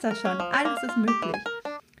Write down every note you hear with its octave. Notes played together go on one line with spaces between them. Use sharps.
A#4
C#4
F3
C#4
A#3
F5
F4
G4
E3
G#5
A#4
D4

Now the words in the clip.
das schon? Alles ist möglich.